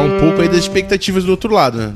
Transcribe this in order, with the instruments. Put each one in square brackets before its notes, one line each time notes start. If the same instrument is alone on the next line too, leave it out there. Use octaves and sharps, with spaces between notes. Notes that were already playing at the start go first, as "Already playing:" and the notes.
Already playing: [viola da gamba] G3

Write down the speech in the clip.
um pouco aí das expectativas do outro lado, né?